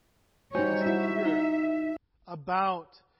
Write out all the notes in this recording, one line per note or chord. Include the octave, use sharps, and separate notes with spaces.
G3 D#4 F#4 C5 C#5 G#5
E4 F#4 E5
D#4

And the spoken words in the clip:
needs to hear about